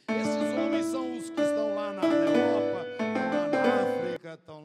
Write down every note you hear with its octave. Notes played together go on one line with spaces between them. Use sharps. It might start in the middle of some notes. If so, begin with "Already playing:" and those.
A3
D4
D4
E4
E4
D4
E4
D4
D4
B3
A3
C4
D4
C4
B3